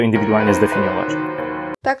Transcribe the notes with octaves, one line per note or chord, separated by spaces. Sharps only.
D#2 A#4
B4
D#2 C5
B4
F#3 C5
D#3
D#2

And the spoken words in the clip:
indywidualnie zdefiniować. Tak,